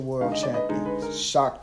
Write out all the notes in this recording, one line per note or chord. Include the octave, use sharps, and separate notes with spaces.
D3 G#3 D#4 F5
D#5
D5
B4 D#5
D3 G#3 D#4
B4
A#4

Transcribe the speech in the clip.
world champion. Shocked